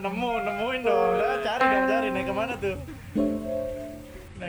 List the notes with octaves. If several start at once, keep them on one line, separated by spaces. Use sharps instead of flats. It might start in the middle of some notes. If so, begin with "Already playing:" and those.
F#3
F5
A#3 G#4
C4
A3 D4 C5 C#5 E5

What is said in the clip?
nemu, nemuin dong. Udah cari dong, cari naik ke mana tuh? Naik